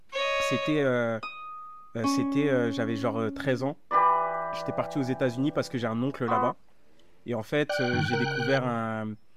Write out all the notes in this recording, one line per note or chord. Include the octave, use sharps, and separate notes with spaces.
C#5 D#5
D#6
C#4
E3 G4 B4 D5
B3 F4 F#4
D5 G5 F#6
G2 D3 D#3
C#3 A#4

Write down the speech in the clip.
c'était euh, euh, c'était j'avais genre euh, 13 ans. J'étais parti aux États-Unis parce que j'ai un oncle là-bas. Et en fait, j'ai découvert un